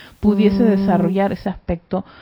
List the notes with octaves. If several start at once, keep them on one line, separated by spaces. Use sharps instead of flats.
G3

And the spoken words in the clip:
pudiese desarrollar ese aspecto